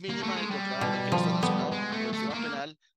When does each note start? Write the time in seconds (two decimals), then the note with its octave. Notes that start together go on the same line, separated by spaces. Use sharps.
0.09 A#3
0.23 A3
0.36 G#3
0.50 G3
0.81 B2
1.12 F3
1.43 B3
1.72 G#3
1.93 A3
2.13 A3
2.30 A3
2.34 A#3